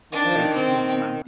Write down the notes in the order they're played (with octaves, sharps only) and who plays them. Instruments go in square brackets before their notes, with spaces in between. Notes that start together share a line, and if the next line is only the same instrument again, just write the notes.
[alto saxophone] D#3 [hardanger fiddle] D4
[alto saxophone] F3
D#3
[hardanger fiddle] C4